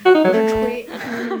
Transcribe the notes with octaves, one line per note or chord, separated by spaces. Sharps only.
F#4
D#4
F#3
A3